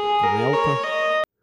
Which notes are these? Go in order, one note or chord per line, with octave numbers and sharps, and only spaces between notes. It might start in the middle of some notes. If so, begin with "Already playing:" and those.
Already playing: G#4
A#4
C#5
D#5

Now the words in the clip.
kan helpen.